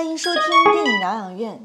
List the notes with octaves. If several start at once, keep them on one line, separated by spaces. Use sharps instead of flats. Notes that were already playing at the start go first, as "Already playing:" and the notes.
G#6
D#5
C#6
G#4
B5